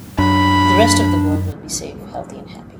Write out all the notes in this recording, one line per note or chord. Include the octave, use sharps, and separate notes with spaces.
F#2 D4 B5